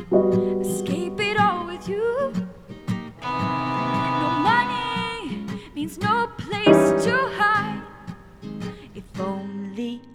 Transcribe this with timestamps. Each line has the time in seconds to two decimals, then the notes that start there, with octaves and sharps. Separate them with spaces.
0.11 G3 B3 F#4 D#5
3.21 C3 D#3 E3 B3
6.66 E3 G3 C#4 D#4